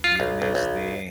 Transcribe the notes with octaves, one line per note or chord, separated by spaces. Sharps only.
F4
B1
B1
B1